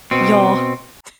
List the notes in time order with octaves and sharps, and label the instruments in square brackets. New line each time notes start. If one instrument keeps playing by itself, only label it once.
[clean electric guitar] B2 C4